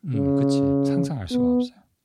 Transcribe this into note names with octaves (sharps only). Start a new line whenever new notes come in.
C#3
B3